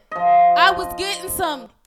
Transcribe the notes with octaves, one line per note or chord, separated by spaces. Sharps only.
F3 D#5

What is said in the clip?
I was getting some.